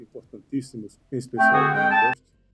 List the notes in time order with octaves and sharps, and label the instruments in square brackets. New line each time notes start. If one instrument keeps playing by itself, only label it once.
[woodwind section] A3 C4 G5
D3 C4 F#4 G#4
G#3 C4 G5
A5